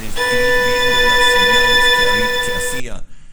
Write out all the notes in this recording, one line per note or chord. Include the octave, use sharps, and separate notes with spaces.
B4 A6